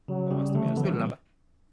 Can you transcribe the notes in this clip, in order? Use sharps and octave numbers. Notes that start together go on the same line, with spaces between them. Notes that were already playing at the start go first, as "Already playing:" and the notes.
C#3 F#3
C#3 G3
C#3
D3 A3
C#3 E3
D3 F#3 B3
E3 G3